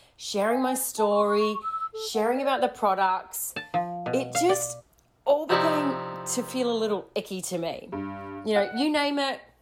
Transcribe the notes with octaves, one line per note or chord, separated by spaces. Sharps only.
G#5
A5
C#6
E6
A4
F#5
D5
A5
F3
B2
F5
D5
C3 F3 D#4 E4 D5 C#6
G2
F#5